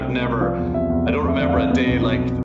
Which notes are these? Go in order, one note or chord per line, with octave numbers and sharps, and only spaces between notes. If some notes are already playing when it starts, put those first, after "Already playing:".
Already playing: C2 A3 E5 G5
B2
C2
F3 D5 F5
E2
C3 E5
E2
A3 D5
F2
E5
D3
D5 F5
F2
B3
B1
B2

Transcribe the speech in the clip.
I've never I don't remember a day like